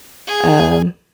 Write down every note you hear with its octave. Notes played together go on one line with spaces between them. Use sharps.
G#4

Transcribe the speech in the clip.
uh,